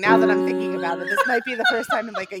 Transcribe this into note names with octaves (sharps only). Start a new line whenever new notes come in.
F#3 C#4